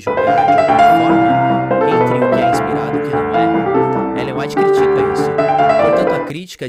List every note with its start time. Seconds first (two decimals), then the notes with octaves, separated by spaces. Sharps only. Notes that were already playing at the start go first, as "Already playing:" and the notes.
0.07 D2 B4
0.17 C5
0.27 D3 F5
0.38 G5
0.48 D3 F5
0.58 E5
0.68 D2 G5
0.79 F5
0.88 E3
1.09 C2
1.29 C3
1.50 C2
1.71 C2 C5
1.81 A4
1.91 B2 A4
2.01 B4
2.11 B2 B4
2.22 C5
2.32 C2 E5
2.42 F5
2.52 D2
2.72 D3
2.93 D3
3.13 D2
3.34 E3 F5
3.54 C2
3.66 G4
3.74 C3 A4
3.95 C2
4.16 D2
4.36 D3
4.56 D3 G4
4.77 D2
4.98 D2
5.18 D3
5.38 D3 E5
5.48 G5
5.58 D2 F5
5.69 E5
5.79 E2 D5
5.93 C5
6.00 D3
6.07 B4